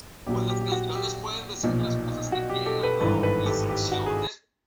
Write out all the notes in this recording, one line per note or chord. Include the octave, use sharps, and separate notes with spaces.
A#1 A#2 F#3 G4
G4
G4
F#4
G4
B1 A#2 F3
F#4
G4
G4 A4
A4 B4
G#1 G2 E3 A4 B4
A4 B4
G4 A4
G4
F#4
G#4